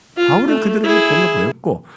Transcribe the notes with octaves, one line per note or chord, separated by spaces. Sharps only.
F4
A3
E4 G#4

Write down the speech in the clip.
바울은 그들에게 본을 보였고